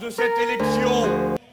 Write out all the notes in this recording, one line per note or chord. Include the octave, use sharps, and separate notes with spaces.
A#4
D2 G#5
F3 F#4 G#4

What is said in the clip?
de cette élection?